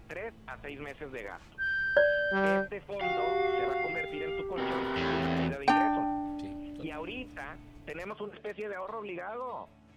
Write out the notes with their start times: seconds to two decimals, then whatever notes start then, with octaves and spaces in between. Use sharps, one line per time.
1.59 G6
1.97 D5
2.32 G3
3.01 F#4 G4 F5
4.58 B2 C4 A#4 B4
4.97 E2 A2
5.68 D4 G5